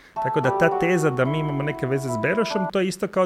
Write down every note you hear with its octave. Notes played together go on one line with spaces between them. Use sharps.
A3 A4
G3 G4
F#3 F#4
E4
E4
D4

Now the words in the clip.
Tako da ta teza da mi imamo neke veze s Berošom, to je isto kao